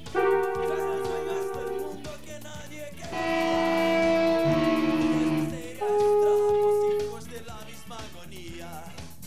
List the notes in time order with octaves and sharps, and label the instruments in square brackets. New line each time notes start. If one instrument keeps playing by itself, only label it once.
[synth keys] F#4 G4 A#4
[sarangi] E4 [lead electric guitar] A#4 F#5
[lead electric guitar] D#2 D#3
[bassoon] G#4